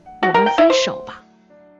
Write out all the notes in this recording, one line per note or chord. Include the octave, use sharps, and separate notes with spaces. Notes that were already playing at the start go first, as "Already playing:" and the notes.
F#4
A#4
G5
E4
C5